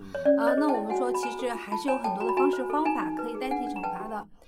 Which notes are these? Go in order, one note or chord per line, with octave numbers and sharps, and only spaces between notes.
C#5
C#4 D5
C5
C#5 D#5
G#4
G5 A5
E4
F#4 F#5 G#5
F#4
B5
C5 G#5 A#5
A4
F4
F4 A5 B5
C#5 G#5 A#5
A4 G5 A5
F#4 A#5
B5
F#4 G#5 A#5
C5
A4
D#4 G#5 A#5
D#4
B4
G#4
D4 F#5 G#5
D4
A#5
B4 G5 A5
G4